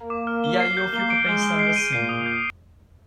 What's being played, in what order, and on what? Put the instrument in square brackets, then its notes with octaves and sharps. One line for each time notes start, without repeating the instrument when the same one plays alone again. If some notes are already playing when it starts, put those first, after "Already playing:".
Already playing: [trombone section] A#3
[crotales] D6
F6
G7
C7
G6
[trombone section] A#3 [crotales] G7
[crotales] D7
[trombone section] G#3 [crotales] F6
[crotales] G7
C7
D#7
[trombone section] A#2 [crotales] C7
[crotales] D#6
G6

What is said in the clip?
E aí eu fico pensando assim,